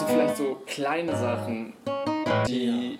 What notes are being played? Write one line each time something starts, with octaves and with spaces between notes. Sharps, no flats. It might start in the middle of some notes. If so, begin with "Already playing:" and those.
Already playing: D#2 D#3 G#3
B3
A3
G#2 F#3
C#4
D#4
A2 E3 G#3 E4